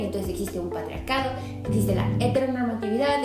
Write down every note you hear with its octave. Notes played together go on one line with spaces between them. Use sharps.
D2 A2 G3